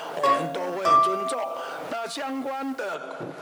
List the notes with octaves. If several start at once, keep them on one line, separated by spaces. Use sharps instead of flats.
A#3 C#4 C#5
E5 D6